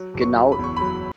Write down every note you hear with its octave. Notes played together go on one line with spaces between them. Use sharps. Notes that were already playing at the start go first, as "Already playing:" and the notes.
Already playing: F#3
F#1
C#6
F#3
B5
E2 C#6
F#3 B5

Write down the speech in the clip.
genau